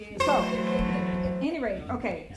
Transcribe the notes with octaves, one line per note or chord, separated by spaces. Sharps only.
E3 F#3 A3 C5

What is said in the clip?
So, anyway, okay.